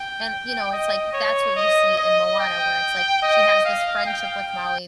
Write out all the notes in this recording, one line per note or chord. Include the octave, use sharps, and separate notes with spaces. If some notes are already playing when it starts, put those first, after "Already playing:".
Already playing: G5
D#5
C#5
D#5
D#5
G5
D#5
F5
G5